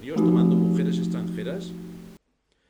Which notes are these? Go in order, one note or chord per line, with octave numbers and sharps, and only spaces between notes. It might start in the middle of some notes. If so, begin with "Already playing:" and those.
F3 A3 C4 D#4 F#4 G4